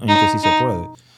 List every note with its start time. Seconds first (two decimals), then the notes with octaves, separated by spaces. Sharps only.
0.08 D#4
0.43 D#4